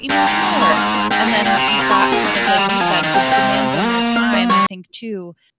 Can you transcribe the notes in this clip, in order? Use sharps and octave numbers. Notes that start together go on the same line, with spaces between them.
G2 G5
G#2
C#5
D#5
F5
F5
G#2 G5
A#2
A#2 G5
C3
C#3
C3 F5
C#5
C5
A#2 G#4
G#2 D#5
A#2 F5
G#3 G5
G3
G3
F3 G#5
D#3
D#3
C3 G5
G5
A#3
F5
D#5
G3 C#5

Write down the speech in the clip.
emails more. And then you've got kind of like you said, the demands on their time, I think, too,